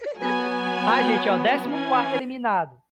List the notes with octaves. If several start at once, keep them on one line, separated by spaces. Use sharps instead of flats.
F#3 B3 G#5
E3 C#4 G#5